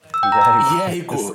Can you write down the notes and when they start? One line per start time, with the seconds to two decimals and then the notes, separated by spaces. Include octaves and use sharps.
0.14 E6
0.23 G5
0.32 A#5
0.41 E6